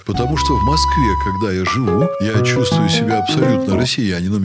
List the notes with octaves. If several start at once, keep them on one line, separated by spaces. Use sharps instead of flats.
C#2 F#5
B5
D6
G#4
C#5
B2
B4
E3
A#3
F#5
D#3
C4
E1